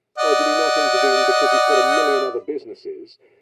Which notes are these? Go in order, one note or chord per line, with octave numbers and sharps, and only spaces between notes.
D5 D#5 F#5